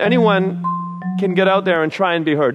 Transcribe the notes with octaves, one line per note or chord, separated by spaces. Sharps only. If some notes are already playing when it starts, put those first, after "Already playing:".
F3
C6
F#3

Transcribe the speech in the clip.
anyone can get out there and try and be heard.